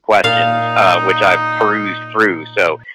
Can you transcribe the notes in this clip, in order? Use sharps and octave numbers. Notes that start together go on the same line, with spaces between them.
A#2 D#4 F5